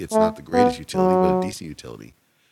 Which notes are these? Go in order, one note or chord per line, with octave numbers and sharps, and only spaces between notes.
A3
B3
F#3